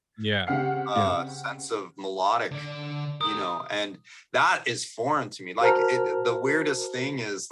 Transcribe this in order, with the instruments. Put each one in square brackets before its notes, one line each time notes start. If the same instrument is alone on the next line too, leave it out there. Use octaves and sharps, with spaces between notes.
[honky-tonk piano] C#3 C4 G4 F#5 F6 C7
[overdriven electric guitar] D3 D5
[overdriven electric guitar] G4 A#4 [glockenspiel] D#6
[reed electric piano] F#4 A#4 C5 A5 A#5 F6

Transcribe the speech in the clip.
Yeah. uh, sense of melodic, you know, and that is foreign to me. Like it, the weirdest thing is